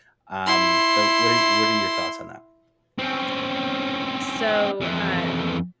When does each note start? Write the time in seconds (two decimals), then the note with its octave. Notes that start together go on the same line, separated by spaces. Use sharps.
0.46 E4 C6
2.98 C4 C#4
4.81 F2 E3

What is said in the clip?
Um, so, what are what are your thoughts on that? So, um,